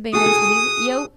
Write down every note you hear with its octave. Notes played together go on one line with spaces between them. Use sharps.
F#4 G#4 A4 D#6
G#4